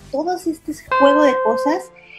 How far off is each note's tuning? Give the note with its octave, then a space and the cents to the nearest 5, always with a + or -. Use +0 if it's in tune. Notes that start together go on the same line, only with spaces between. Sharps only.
C5 -15